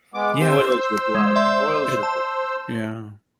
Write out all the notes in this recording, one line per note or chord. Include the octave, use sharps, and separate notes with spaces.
G#3 B3 D6
C5 E6
G#3
D5 E5 C6
A5